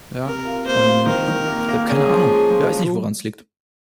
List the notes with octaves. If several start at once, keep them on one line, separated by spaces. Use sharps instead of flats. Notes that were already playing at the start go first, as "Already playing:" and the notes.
C3 A#4
F4
A#3 C5
F4
D#3 A#4
D#3
A#3
A#3
C#4 G#4
F3
G#3
F3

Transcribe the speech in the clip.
Ja. Ähm, ich habe keine Ahnung, ja, weiß nicht, woran es liegt.